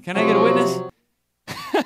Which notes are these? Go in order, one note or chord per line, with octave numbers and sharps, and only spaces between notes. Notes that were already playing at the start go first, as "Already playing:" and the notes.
C3 F3 F#3